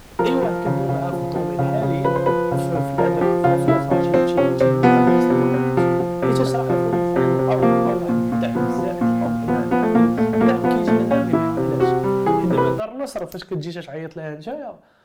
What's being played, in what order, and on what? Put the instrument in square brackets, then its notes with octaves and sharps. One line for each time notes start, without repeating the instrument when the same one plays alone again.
[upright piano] F3 A#4
F3
C#3
C#3
F3
F3
C#3
C#3
F3 B4
C5
F3 B4
C#3
C#3
F3 A#4
F3 G4
C#3 F4
C#3 E4
F3 C#4
F3 C4
C3 C#4
C3 C4
F3 B3
F3
C3
C3
F3
F3
C3
C3
F3
F3
C3
C3
F3 A#3
F3
A#2
A#2
F3 B3
F3
A#2
A#2
F3 B3
F3 B3
A3
A#2 A#3
A#2 A3
A3
F3 A#3
F3 B3
A#2 A3
A#2 C#4
E3 E4
C3
C3 F#4
G3
E3 G#4
C3
B4